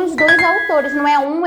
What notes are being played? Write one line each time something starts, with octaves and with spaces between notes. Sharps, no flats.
B6
G#6
C7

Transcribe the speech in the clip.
os dois autores, não é um